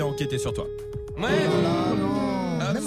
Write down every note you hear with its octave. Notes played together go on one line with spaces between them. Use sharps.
G#4
F3 G#3 C#4 D4
G#2 C3 D#3 G3
A3 C#5